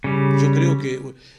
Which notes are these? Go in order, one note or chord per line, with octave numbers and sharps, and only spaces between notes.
C#3 G3